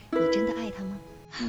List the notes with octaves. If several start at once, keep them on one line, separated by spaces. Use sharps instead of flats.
E4 B4